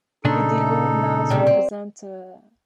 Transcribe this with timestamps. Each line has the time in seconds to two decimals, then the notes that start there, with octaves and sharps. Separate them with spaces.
0.25 A#2 C#3 D4 D#4 A4
1.30 C3 G3
1.47 F#3 C4